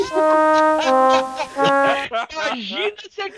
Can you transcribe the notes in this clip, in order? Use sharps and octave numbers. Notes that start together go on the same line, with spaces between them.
D#4
C4
C#4